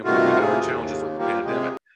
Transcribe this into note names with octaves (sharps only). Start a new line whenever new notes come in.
G2 C3 D#3 A3 F4 F#4
A2 C3 A#3 G#4
D#2
F3 G3 A#3
C3 G#3